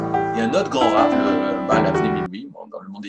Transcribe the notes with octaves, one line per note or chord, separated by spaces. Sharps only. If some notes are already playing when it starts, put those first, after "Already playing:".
Already playing: A1 A2 G3
G4
E4
D4
C4
D4
E2 D3 G3 E4
F#4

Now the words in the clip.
Il y a un autre grand Rav, le Baal Avne Miloui, dans le monde des